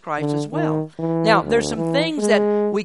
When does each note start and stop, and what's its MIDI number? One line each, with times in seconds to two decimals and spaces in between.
0.19 0.43 50
0.53 0.81 51
1.00 1.41 52
1.43 1.73 38
1.77 2.04 52
2.19 2.72 56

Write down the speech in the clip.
Christ as well. Now, there's some things that we